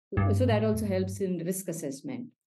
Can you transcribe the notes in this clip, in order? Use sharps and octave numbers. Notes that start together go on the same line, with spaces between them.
G2
A2
F2
G2